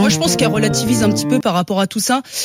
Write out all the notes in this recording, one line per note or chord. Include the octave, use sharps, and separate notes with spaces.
D#3
F3 A#3
D#3
D3 A#3
C3
A#2 D4
A2
D3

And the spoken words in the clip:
Moi, je pense qu'elle relativise un petit peu par rapport à tout ça.